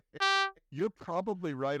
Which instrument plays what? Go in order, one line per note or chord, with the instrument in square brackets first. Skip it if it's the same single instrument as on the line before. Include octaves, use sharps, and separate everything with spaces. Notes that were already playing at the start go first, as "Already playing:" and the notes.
[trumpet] G4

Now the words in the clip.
you're probably right.